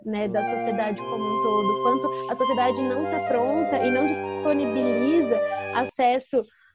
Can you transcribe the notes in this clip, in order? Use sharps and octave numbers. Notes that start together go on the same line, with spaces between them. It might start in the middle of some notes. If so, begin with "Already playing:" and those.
A#2
G5
F5
G#5
C3 C6
C6
G2 A#5
G#5
F5
F5
G#2 D#5
F5
G2
G5
G#5
A#5
G#5
D#5
D5
D#5
D5
G5
G2 G#5